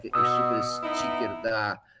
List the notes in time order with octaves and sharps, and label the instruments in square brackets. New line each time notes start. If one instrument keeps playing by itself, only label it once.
[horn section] B2 [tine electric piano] D#6 E6
[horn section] B3 D#4 E4